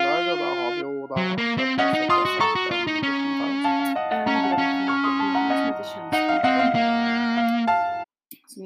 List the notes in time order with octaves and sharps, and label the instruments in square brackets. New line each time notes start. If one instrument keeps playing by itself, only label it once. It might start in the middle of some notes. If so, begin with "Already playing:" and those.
Already playing: [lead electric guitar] F4 [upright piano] F5
[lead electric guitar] F#3
A#3
C4
[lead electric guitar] C#4 [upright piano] D#5 F#5
[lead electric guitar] D#4
[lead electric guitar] F4 [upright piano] C6 D#6
[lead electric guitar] F#4
[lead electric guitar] A4 [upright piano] A#5 C#6
[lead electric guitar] F#4
F4
D#4
C#4
[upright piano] F5 A5
F5
D#5 F#5
D#5 F#5
[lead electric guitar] C#4 [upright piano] A#5
[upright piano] A5
F#5
F5 A5
[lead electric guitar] C#4
[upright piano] C#6 F6
C6 D#6
A5 C6
F#5 A#5
D#5 F#5
[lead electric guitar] D#4 [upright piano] D#5 F#5
[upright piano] F5
[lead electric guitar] C4 [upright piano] D#5 F#5
[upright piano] F5
[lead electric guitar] A#3 [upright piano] F5
[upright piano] F5
F5 A5